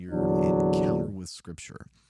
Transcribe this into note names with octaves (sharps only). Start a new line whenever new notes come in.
E2 A#2 D3 F#3 D4